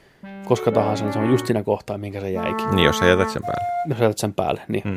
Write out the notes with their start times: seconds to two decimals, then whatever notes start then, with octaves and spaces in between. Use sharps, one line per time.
0.23 G3
0.55 F#4 A4
0.72 F#3 C#4 C5 D5
1.01 D4
1.18 A#2 F#4
2.33 A3
3.43 F5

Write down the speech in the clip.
koska tahansa, niin se on just siinä kohtaa, minkä se jäikin. Niin, jos sä jätät sen päälle. Jos jätät sen päälle, niin hmm.